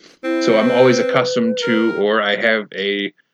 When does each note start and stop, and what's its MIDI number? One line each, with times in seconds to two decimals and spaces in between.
0.24 1.12 60
0.24 0.58 64
0.64 1.79 71
1.63 2.00 70